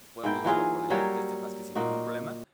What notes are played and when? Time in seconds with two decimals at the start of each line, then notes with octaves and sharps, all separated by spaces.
0.23 G#2 A#3 E4 G5
0.44 E3 F#3 F4 G#4
0.90 F#3 G3 A#3 C#5
1.75 A#2 A#3 D#4 F#4